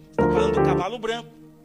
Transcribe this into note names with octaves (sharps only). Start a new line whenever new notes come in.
D2 D3 F3 A#4
A4
D3 F3 G4